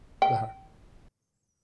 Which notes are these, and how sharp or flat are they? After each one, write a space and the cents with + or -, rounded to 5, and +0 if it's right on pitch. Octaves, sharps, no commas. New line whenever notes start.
G5 -25